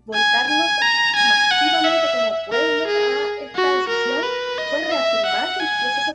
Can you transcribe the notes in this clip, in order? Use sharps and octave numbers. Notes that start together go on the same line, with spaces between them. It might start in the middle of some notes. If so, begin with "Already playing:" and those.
G#5
G#5
A#5
G#5
F#5
E5
A#4
G#4
F#4
A#4
B4
D#5
E5
F#5
G#5